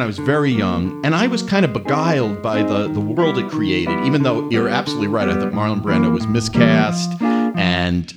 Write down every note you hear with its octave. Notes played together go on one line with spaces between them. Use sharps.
D3
F#3 A#3
D3
F#3 A#3
G#3
C4 D#4 G#4
G#3
C4 D#4 G#4
D#3
G3 B3 E4
D#3
G3 B3 E4
D3
G3 B3
D3
G3 B3
A2
E3 G3 A#3
A2
E3 G3 A#3
F3
A#3 D4 F4 G#4
F3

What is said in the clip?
I was very young, and I was kind of beguiled by the the world it created. Even though you're absolutely right, I thought Marlon Brando was miscast, and